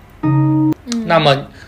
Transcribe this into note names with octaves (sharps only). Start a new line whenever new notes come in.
C#3 D#4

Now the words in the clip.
嗯，那么，